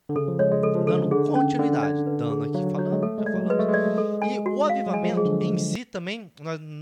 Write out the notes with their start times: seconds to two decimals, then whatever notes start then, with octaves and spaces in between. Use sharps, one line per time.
0.09 D3
0.16 C#3 A4
0.28 F3
0.39 G#3 C#5
0.51 G#3
0.63 A4
0.75 F3
0.87 D3 A4
0.99 C#3
1.11 D3 G#4
1.35 C#4
1.59 D3 C#4
1.83 D5
2.07 B4
2.31 G#4
2.54 F#3 F5
2.79 F#3 C#5
2.92 G#3
3.02 A3 A4
3.18 G#3
3.26 D5
3.34 F#3
3.50 G#3 B4
3.59 A3
3.69 G#3
3.74 D5
3.98 A4
4.22 G#5
4.46 F#4
4.69 F5
4.86 F#3
4.93 G#3 G#5
5.03 F3
5.09 F#3
5.17 G#4
5.25 D3
5.41 G#4